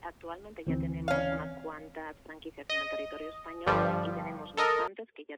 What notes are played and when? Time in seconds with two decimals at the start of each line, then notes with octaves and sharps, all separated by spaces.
0.67 D2 E3 C4
1.08 C#4 F5
2.70 D#5
3.67 G1 G2 F3 G3
4.57 A4 A#4 D#5